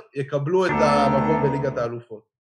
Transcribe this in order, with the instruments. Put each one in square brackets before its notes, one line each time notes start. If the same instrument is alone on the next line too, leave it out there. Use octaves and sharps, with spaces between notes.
[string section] D2 B3 [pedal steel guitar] D4 G4 A4 [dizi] A#5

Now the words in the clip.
יקבלו את המקום בליגת האלופות.